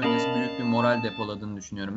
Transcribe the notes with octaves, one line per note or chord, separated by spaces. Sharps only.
C#4 D4 A#4 D#5 F5 A5 B5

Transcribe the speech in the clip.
öncesi büyük bir moral depoladığını düşünüyorum